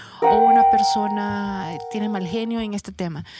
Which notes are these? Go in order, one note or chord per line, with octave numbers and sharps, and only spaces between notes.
A#4 F#5 G5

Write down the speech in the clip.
o una persona tiene mal genio en este tema